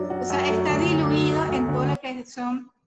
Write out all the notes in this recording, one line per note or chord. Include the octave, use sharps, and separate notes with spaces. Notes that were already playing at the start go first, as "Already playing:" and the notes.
Already playing: F#2 F#3 D4
F#4
F#2
A3
D2
F#3
D3
A3
D2
D3